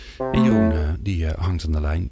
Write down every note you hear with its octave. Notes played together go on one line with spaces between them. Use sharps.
C3
A3
A2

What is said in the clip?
En Jeroen, die hangt aan de lijn.